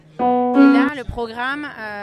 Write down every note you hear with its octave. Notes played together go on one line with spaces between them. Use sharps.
B3
C#4